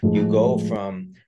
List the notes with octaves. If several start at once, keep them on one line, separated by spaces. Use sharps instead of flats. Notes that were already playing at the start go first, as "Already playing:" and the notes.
A2 F3 G#3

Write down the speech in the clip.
you go from